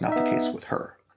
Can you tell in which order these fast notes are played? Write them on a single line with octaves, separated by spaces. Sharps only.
D#4 E5 B3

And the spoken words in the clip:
not the case with her.